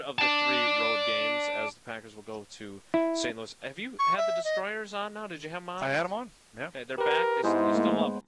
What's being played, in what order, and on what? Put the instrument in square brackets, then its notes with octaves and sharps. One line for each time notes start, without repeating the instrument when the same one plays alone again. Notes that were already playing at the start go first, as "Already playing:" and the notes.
[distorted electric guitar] D5 A5
[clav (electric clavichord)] E4
[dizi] C#6
E5
D#5
[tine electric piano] G4 B4 [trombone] A#4
[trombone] G#2 [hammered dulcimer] G#3 B3 C5 [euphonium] E4
[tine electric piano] A3 A#3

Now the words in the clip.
of the three road games as the Packers will go to St. Louis. Have you had the Destroyers on now? Did you have them on? I had them on. Yeah, Okay, they're back. They st- you still love them.